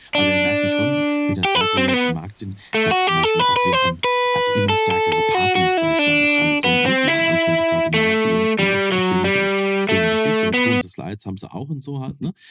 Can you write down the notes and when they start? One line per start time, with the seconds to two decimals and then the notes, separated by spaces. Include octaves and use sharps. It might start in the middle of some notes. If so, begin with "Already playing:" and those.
0.15 D4
1.45 G4
1.55 B4
1.61 A4
1.77 C4
1.88 C4
1.94 B3
2.74 A3
2.91 F#4
3.07 G4
3.23 A4
3.39 B4
3.56 B4
3.73 C5
4.04 B4
4.69 A4
4.91 A4
5.12 A4
5.35 F#4
5.55 F#4
5.77 E4
5.99 D4
6.64 B3
6.86 C4
7.08 E4
7.94 A3
8.59 G3
8.92 F#3
9.24 G3
9.89 A3
10.54 B3